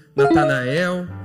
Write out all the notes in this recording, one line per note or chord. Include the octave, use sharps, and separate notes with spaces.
G#4
F5
E4
F#5
D#5